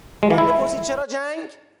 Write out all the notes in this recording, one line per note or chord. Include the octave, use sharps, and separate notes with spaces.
G#3
E3
E4